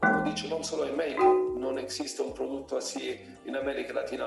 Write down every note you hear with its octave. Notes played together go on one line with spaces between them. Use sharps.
E3 G#3 A#3 D#4
D#4 F#4 G5